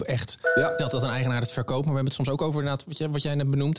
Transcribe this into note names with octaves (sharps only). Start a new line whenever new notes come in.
B4 E5 F#6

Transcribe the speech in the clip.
Echt. Ja. Dat, dat een eigenaar het verkoopt. Maar we hebben het soms ook over inderdaad, wat, jij, wat jij net benoemt.